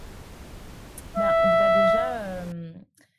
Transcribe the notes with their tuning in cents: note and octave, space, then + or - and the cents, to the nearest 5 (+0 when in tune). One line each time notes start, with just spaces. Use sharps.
E5 +5